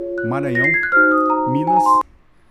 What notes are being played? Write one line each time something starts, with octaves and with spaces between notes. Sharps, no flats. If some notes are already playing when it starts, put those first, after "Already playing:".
Already playing: F4 G#4 C#5
F#6
A#6
C7
G#6
F#6
D#4 F#4 C5 F6
D#6
A#5
G#5
A#5
C6